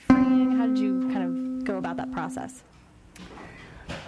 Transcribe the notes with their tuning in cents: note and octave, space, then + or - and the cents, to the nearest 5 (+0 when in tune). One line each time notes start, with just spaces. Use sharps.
C4 -25